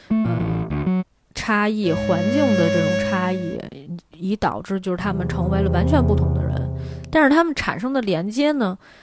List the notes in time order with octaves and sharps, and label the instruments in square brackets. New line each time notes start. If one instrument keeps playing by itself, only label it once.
[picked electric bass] A3
A#2
A1
D2
F#3
[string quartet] G#2 C#5
[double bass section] E2 C3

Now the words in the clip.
呃，差异环境的这种差异，以导致就是他们成为了完全不同的人。但是他们产生的连接呢，